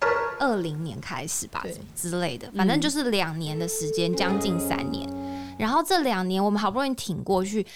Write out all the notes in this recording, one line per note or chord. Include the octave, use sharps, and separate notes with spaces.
A#4 B4 C#5 A5
A4
C4 C#4 F#4
F#2 G#4 D#5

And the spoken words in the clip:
二零年开始吧，之类的，反正就是两年的时间，将近三年。然后这两年我们好不容易挺过去。